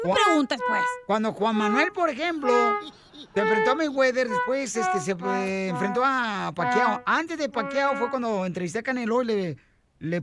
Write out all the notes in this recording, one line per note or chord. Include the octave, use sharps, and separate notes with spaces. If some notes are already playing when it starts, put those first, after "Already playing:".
G#4
B4
G#4
G#4
A4
B4
F#4
B3
B3
B3
C#4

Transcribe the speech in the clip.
me preguntas, pues? Cuando Juan Manuel, por ejemplo, se enfrentó a Mayweather, después este, se eh, enfrentó a Pacquiao. Antes de Pacquiao fue cuando entrevisté a Canelo y le, le